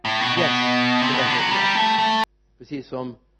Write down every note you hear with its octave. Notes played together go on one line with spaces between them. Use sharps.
A2
B2
B2
C3
B2
D3
F#3
G3
A3
A3